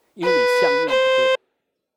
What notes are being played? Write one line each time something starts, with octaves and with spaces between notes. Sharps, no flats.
B4
C5